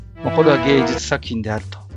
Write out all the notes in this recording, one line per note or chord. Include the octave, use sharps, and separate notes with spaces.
E3 E4
A#3 B3